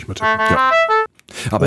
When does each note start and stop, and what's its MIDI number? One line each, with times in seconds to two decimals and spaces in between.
0.22 0.33 57
0.39 0.52 57
0.56 0.71 60
0.71 0.83 76
0.90 1.01 69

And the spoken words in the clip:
ich mal tippen. Ja. Aber